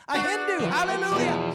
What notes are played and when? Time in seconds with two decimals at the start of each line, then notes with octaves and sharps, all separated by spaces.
0.14 B3 D4 F#4
0.60 F3
1.12 E2 B2 B5